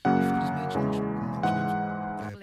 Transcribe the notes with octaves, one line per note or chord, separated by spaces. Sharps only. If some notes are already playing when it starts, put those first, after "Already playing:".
F#2 C#3 F#3 A#3 F#5
E2 C#3 E3 G#3
G#2 E3 G#3 F#5